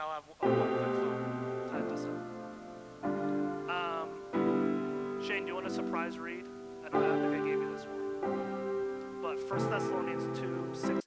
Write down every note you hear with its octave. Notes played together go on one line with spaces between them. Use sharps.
B2 A3 C4 G4
F3 A3 D4 F4
D3 G3 D4 F4
D3 G3 B3 E4
G3 B3 E4
D3 A3 D4 G4
G3 C4 G4
C3 E3 A3
G3 C4 E4